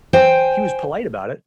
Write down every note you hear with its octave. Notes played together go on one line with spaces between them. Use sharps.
C5 G5 G#5